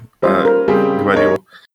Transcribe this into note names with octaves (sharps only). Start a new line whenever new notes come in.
G3 C#4 F4 C5
A#4
C#3 G3 C4 G4 G#4
G#3 D#4 A#4 C#5